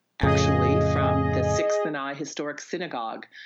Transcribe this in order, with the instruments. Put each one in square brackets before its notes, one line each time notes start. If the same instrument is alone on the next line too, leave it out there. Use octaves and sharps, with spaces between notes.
[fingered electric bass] F2 A2 C#3 [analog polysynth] G#4 D#5